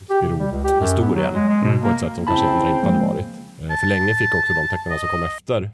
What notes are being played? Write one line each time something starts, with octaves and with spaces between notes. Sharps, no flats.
G4
C3
G3
C#2
G4
F#2
B3
F#3
G#3
G#3
B2
A#3
C#3 C4 E4 A5 B5
F3 G#3 A#3
A5
D#5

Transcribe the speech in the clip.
Spiro-historien Mm. på ett sätt som kanske andra inte hade varit. Eh, för länge fick också de tecknarna som kom efter